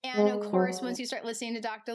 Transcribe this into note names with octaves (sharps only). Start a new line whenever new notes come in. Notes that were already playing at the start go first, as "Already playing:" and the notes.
G#3
F#3